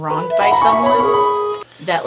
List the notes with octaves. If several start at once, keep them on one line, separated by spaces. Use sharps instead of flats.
B4
E5
F#5 B5
A#5 B5
G#5 C#6
E5 C#6
C#5 B5
A#4
G#4 C#6
B5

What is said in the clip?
wronged by someone that,